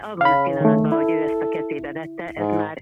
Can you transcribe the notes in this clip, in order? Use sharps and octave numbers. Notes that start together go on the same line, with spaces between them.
C#3 F5 B5
D#3 A3
E4 A4
G#2